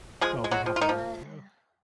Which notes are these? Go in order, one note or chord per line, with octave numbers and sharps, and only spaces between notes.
F3 G#3 G#4
G#3
F#3 F#4
F3
F4
D#3 D#4
F3